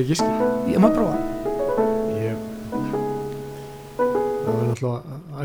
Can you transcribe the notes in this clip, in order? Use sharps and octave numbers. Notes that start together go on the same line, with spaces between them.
B2 A3 D#4 A4
B3 B4
D#4 D#5
F#5
E4 E5
G#4
C#5
B4
A3 A4
C#3 G#3 B3 D#4 B4
G#4 G#5
B3 B4
G#4
A3 A4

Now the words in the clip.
ekki skil? Ég má prófa Ég það verður náttúrulega